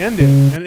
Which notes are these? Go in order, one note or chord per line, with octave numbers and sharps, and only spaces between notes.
C#3